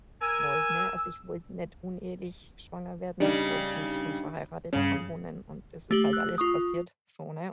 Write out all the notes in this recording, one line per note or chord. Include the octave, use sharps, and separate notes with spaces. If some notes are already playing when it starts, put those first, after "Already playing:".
A#4 G#5 E6
C#3 G3 D4 D#4 G4
G2 C#3 C#4
A3 G4 F#7
E6 F#6
F4 C#6 D#6